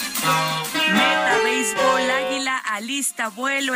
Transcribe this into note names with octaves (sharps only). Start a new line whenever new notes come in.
D#3 C4
D#4
F#2 D#4
G4 A4
F#3 F#4 C5